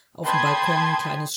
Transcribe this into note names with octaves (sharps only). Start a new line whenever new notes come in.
G5 A5 B5 C6 D#6 G#6